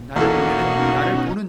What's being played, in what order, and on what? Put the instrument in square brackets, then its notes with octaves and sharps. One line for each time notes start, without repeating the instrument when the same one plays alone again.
[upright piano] E2 A4 [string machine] B2 C#4 D#4 [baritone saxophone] A#3 [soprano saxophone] F#4